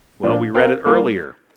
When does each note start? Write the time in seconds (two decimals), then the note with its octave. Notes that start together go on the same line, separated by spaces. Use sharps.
0.24 A#2 F3 D4
0.54 C4 A#4 F5
0.85 G3 A#3 F4 A#4